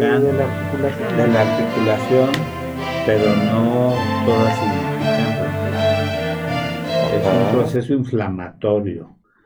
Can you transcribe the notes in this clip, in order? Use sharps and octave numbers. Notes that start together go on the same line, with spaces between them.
G2 E3 A3 D4
A#2 F3 A#3 D4
E4
A#2 G3 C4 F4
F4
E2 C3 G3 C4
E4 G4
C3 E3 A3 D5 F5
G2 D3 A3 C4 A5 C6
F5 A5
D3 A3 D4
E5 G5
G2 D3 A3 D4
E5 G5
F2 E3 A#3 D4
D5 F5
A2 E3 A#3 C5 E5
A#4 D5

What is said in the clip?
Pero de la articulación. De la articulación, pero no todas significan reemplazo. Es un proceso inflamatorio